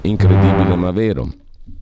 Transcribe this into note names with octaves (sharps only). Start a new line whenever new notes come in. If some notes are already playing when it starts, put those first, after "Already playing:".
G2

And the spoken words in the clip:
Incredibile ma vero.